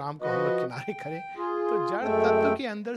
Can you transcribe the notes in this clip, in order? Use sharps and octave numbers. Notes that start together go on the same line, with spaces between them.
F3 F#4 B4 D#5
G5
F4 G#4
F#2 G#3 A3 A4 G5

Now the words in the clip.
आम को हम लोग किनारे करें। तो जड़ तत्व के अंदर